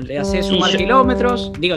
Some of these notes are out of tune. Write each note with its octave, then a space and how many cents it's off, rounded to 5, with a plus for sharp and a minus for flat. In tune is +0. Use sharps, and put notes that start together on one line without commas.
G3 +0